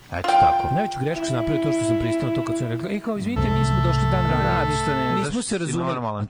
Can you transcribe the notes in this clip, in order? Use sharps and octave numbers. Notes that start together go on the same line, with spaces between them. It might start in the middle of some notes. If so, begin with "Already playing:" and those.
F4 G5
E4
C2 G#2 C3 A3 A4